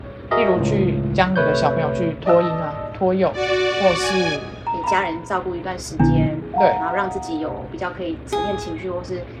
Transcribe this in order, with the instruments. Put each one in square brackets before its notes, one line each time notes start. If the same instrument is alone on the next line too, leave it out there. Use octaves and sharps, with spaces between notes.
[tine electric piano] F#4 G#4 A#4 D#5 E5
C#2 A2
C3 A3 B4 C#5 G6
[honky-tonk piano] D5 D#5 A5 E6
[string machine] F#4 D5
G#5
[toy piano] A#5
A#5 B5
[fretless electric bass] A#1 D3 B3 [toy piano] D4 E4
[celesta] F5 F#5 A#5
[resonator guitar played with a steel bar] G#4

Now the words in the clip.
例如去将你的小朋友去托婴啊、托幼，或是给家人照顾一段时间，对然后让自己有比较可以沉淀情绪或是